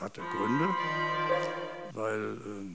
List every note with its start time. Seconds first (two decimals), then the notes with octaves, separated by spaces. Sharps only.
0.19 F3 B5 C6
0.77 D#3 F3 D5
1.29 C5 C#5 F5